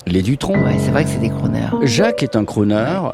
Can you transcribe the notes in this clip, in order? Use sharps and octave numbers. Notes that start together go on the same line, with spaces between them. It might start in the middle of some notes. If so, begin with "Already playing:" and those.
F#1 G#3 B6
A#3
B4 C#5 D5